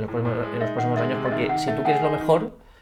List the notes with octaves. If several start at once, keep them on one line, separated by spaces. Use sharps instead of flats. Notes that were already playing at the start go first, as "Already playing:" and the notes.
A2
A2
G#3
D#4 E5
D#3 F#5
G#3 E5
C3
D#5
D#3 E5
D#3 F#5
A3 E5
G#4 F#5
D#4
D#3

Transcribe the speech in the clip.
los, próximos, en los próximos años porque si tú quieres lo mejor,